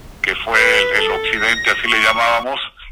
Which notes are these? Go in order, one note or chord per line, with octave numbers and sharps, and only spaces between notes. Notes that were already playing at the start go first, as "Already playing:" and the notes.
B4
A4
A#6
C#6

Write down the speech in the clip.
que fue el, Occidente, así le llamábamos,